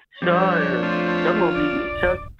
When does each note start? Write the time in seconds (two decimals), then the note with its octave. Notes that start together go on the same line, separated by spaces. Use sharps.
0.22 F2 G3 D4 C#5
0.83 A3 C4 F4
1.55 D5